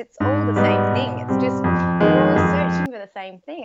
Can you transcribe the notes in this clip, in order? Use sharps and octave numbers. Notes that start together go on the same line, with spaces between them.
G#2
G3 B3 D#4
B2
G3 C4
F2
D#3 G#3 B3
F2